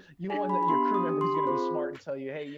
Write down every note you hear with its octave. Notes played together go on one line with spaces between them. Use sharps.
D4 G#4 G#5
B5
B5
B3 D4 G4 C6
D#6
D4 G4
C6
B5
C4 F4 G#4 C5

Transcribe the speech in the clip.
you want your crew member who's going to be smart and tell you hey you